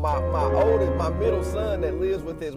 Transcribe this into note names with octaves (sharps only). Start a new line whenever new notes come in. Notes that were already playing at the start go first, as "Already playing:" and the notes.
F2 C5 D#5
F2
G#4 C5
C#3
C#3 C5 D#5
F2
F2
F#3 A#4 C#5
F2
D#3
F#3
A#3
D#3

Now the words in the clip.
My my oldest, my middle son that lives with his